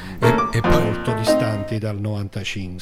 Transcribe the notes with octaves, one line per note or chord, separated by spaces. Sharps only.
A3 A#3 C#4
D6
F2 A#2
A3
C4 D#4